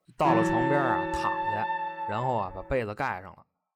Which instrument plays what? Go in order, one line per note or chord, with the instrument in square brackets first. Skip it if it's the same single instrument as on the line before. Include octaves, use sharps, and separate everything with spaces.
[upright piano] E3 F#3 C#5 [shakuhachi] A5